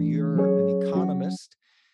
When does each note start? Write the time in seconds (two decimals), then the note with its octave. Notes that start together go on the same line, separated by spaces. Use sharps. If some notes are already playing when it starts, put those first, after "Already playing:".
Already playing: E3 A3 D4
0.35 F#3 C#4 G#4 C#5
0.94 F#3 C#4 F#4